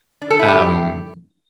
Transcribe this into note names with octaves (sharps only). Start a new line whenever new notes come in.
D4
A4
E4
G4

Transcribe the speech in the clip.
um,